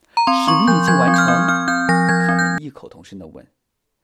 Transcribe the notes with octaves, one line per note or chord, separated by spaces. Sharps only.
A#5
C4 C6
C4 C#6
F3 G6
F3 G#6
C4
G6
F6
C4
C4 F6
C4 G6
F3 A#6
F3 G#6
C4
G6